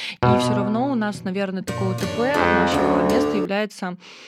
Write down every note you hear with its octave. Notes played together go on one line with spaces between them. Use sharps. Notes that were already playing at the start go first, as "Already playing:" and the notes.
B2
A#2
D#2 D4 C#5
F2 G#3
D2 C#3 F#4
D3